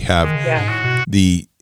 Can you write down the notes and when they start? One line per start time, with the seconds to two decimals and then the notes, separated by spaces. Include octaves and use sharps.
0.24 D#3 G#3
0.35 C#3
0.46 B2
0.58 G#2
0.69 A2 F#4
0.84 B2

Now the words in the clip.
have Yeah. the